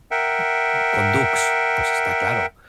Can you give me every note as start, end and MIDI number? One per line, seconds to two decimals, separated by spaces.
0.11 2.46 70
0.11 2.46 76
0.11 2.46 78
0.11 2.46 79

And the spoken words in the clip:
Con Dux, pues está claro.